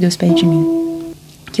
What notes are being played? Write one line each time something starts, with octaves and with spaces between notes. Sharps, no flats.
E4